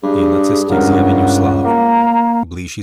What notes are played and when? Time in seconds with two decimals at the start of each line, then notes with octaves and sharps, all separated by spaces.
0.03 G2 G#4
0.70 C#2 G2 A#4 F#5
1.65 A#3 A#5